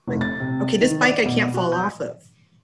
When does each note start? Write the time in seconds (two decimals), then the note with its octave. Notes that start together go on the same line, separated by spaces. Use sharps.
0.08 F1
0.21 A6
0.40 C3
0.81 D#3
1.02 D5
1.26 B2
1.54 F#4
1.72 G6